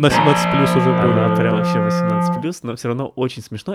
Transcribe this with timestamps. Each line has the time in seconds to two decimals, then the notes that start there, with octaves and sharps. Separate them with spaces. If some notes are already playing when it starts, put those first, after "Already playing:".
0.11 F3 A#5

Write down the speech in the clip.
18 плюс уже более. Она прям да. вообще 18 плюс, но все равно очень смешно.